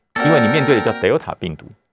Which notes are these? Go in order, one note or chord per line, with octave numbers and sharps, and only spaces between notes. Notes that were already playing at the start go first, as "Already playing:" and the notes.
A#3 C4 F#4 A4 A#4 D5 G5